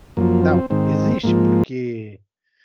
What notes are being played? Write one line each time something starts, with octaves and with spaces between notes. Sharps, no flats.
F#2 F3 A#3
C4
G#2 D#3 C4
G#2 F3 A#3